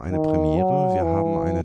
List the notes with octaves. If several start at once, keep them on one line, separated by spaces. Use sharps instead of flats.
D#3
F#3
E3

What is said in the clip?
eine Premiere, wir haben eine